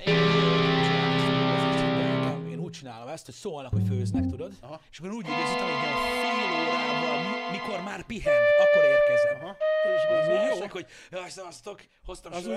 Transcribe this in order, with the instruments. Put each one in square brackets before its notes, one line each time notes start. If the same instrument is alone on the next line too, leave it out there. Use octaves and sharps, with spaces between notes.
[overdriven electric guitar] C3 G3 [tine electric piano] E3 G#4
[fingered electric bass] G#2 F#3
F#2 C4
[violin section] A3 B3 F5 C6 B6
[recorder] D5
D#5